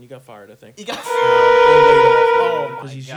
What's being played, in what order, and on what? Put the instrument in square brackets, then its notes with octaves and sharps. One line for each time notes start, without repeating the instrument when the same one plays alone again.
[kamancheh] A#4 B4